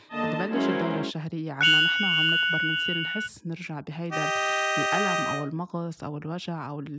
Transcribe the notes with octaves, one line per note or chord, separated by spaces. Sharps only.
D3 A#3 D#5 A5
F#3 G#3 C#4 E4 A#4 C5
F#6 C#7 F7 F#7
G4 D#5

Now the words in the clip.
تبلش الدورة الشهرية عنا ونحن عم نكبر بنصير نحس نرجع بهيدا الألم أو المغص أو الوجع أو